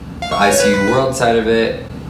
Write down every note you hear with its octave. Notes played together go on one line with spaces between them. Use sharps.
F5
C#6
G#5
C#5
B4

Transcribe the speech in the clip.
the ICU world side of it,